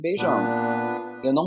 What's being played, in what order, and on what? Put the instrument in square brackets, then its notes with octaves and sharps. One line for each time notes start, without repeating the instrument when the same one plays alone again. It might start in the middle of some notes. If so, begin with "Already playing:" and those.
[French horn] A#2 [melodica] B3 D4 B4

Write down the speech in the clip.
Beijando. Eu não